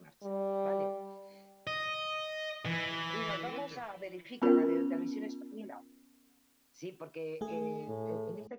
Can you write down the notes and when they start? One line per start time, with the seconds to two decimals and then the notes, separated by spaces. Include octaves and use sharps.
0.23 G3
1.67 D#5
2.66 E3
4.42 B3 C#4 F4 A#4
7.41 A3 G#4
7.89 A2